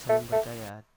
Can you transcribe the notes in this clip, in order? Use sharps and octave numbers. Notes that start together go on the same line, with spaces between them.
A3
A3